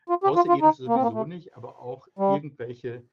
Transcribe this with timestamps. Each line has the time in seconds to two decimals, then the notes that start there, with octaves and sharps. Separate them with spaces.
0.09 F4
0.24 G4
0.36 F4
0.49 F4
0.62 D#4
0.88 A#3
0.95 C4
1.03 A#3
1.14 A3
2.19 G3